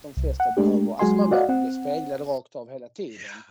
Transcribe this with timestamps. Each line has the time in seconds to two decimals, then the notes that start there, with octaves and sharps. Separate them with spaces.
0.17 C2
0.40 F#5
0.57 G#3 A3 D4 G4
0.99 F#3 G#3 F#4 G#5 C6
1.31 F#4 D5 D#5 F5 F#5
1.49 C4 F#5